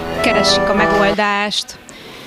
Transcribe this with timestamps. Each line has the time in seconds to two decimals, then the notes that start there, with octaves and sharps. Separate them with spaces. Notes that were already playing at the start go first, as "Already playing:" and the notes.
Already playing: E2
0.18 E5
0.32 G3
0.48 D5
0.77 E3 D5